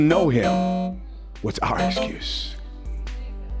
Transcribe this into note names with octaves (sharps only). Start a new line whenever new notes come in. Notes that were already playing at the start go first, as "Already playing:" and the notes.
A3 C4
F#3 A#3
F#3 A#3
A3 C4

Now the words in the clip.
know him, what's our excuse?